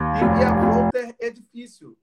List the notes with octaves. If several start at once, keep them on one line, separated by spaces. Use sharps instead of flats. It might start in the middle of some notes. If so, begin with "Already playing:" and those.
Already playing: D#2
F1
F1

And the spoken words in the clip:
E, e a volta é, é, difícil.